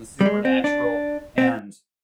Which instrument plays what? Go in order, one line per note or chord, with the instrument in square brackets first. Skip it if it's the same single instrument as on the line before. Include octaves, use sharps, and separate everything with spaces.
[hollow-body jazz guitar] G3
G#3
C4
D4
C4